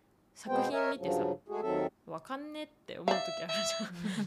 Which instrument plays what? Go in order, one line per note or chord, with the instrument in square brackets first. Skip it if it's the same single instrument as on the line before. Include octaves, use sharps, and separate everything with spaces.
[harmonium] B2 G#3 B3 C4 C5 G5
A#4 C#5 D#5 E5 G#5
G2 C#3 F3 F#3
G#3 A3 F#4 G#4
D#2 D#3 F#3 C4 A4 E5
[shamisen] D5 F5 [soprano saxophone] E5
[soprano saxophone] E5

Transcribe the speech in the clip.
作品見てさわかんねって思う時あるじゃん。